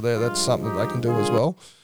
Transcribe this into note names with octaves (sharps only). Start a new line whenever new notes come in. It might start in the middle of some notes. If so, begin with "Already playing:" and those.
G2 F3 G#3 F4
D#4 G4
D3 G3 A#3 D4 F4 G#4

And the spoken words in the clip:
there, that's something that they can do as well.